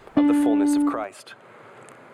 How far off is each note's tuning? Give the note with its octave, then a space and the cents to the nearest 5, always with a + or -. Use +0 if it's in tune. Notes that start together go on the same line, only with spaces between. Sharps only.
D4 -15